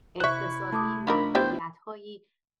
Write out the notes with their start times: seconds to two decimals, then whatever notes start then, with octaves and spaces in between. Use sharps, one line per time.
0.20 C3 E4 C5 E5 C#6 F#6
0.72 A3 A5 D6 D#6
1.07 F3 D4 D#4 A#4 B5
1.35 B3 E4 G4 C5